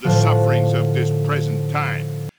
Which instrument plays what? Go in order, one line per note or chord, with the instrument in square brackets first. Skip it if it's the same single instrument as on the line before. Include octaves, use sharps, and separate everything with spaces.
[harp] A2 D3 F3